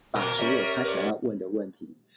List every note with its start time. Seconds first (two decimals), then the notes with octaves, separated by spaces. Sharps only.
0.16 A#2 A#4
0.39 G3 C#4 E5
0.84 B4 D5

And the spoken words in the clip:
把所有他想要问的问题，